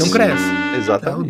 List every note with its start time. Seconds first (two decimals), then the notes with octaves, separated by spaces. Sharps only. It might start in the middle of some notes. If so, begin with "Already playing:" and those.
Already playing: F#2
0.30 D4